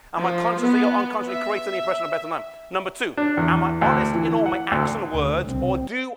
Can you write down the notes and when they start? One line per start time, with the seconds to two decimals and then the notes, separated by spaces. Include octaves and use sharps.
0.18 F3
0.60 B3
1.27 E5
3.17 D4
3.37 E2
3.81 D2
4.15 E3
4.46 F#5
4.71 D2
5.13 D2
5.47 C2 C4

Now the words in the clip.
Am I consciously or unconsciously creating the impression of better time? Number two, am I honest in all my acts and words or do